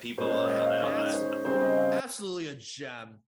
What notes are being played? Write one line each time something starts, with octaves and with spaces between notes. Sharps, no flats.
A#2 G#3 C#4 C5
C#5
D#5
F5
D#3 G#3 C#4 D#5
C5
C#3 G3 C4 C5
D#5
F5